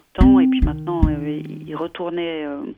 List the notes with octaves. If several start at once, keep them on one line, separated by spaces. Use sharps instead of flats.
C4
D#3
D#3